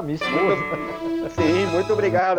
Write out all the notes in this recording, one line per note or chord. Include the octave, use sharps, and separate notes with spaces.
D3 F#3 D5
E4
G#2 E4 G#5 D#6 E6
A2